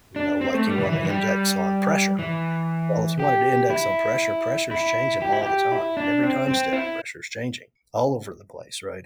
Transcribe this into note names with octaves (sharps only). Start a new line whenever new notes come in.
D4
C4
A3
G3
E3
E3
G3
E3
G4
E4
E4
G4
E4
G4
E4
D4
C4
C4
E4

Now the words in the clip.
You know, like you want to index on pressure well, if you wanted to index on pressure, pressure is changing all the time. Every time step, pressure is changing all over the place, right?